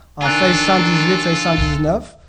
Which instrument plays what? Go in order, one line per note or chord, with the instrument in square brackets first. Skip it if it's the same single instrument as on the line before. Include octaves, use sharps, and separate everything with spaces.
[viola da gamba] D#3 D4 [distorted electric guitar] F4 [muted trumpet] A4 [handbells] G#5 A#5 F#6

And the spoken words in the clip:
en 1618-1619,